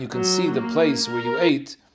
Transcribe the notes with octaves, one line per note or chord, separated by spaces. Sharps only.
F#3
A#3
A#4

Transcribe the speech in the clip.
you can see the place where you ate,